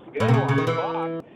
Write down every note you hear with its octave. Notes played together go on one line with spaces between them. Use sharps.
A2
C3
C#3
C#3
D#3
E3